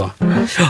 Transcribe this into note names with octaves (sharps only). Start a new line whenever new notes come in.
F3 G#3
G3 A#3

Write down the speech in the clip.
Og...